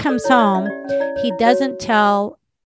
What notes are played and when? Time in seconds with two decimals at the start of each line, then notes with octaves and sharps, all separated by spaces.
0.09 A4 D5
0.24 E4 C#5
0.39 E4 D5
0.55 C#4 E5
0.66 G4 D5
0.85 C#4 C#5
1.00 E4 D5
1.16 C#5
1.30 E4
1.45 F#4 C#5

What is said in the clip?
comes home, he doesn't tell